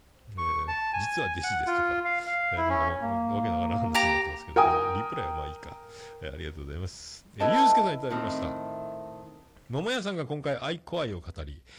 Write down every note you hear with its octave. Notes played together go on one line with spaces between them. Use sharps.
C#6
A5
G#5
F#5
F4
F5
F5
E4
C#4
A#3
G4 A#5
A#4 G5 G#5 D#6
E4 A4 B4 D#5 G5 A5
A2 D#3 A3 C4